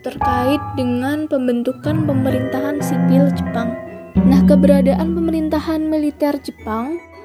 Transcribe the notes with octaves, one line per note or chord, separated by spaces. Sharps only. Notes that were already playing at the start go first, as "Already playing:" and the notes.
F2 G#2 G#5 D6
F#2 A#2 C#3
A2
F#4 G4 B4 D#5
B2 F3 C4 G5 G#5
F#2
F4 D#5 E5
D#2 F#3 G3